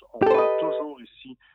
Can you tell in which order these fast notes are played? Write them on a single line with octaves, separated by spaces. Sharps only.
G4 A4 C5 B4 D#5